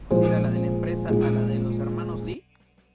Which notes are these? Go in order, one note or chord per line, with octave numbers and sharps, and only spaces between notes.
A#2 F3 G#3 G#4 C5
A#2 G#3